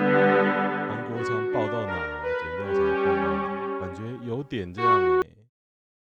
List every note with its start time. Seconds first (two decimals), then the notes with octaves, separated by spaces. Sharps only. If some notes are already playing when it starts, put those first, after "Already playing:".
Already playing: D3 G3 B3
1.15 F#4
1.52 D4
1.88 A#4
2.24 B4
2.60 G3 C#4 G4
4.78 F#4